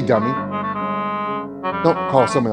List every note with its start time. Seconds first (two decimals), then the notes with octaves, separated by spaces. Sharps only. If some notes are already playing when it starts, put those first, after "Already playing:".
Already playing: G1
0.14 G#3
0.21 A3
0.36 G1
0.51 G#3
0.62 A3
0.74 G#3
0.81 G1
1.27 C#3
1.63 F#3
1.72 F2 G3
1.85 G3
1.94 F#3
2.16 G1 G3
2.29 A3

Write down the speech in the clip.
dummy. Don't call someone